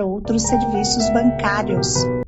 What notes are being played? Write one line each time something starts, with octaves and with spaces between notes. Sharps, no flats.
C#2 D5
C#2 A#5
G5
A#3
F#5
B2
C#2 E5
C#2
A#3
B2
A#4
B1 G4
B1 B4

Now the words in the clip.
outros serviços bancários.